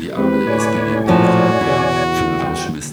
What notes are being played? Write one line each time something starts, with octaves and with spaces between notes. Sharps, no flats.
G#3 C4 G4 B4
A2 C#5 D5 G#5
A#2 F3 F#4
E2 E4
G5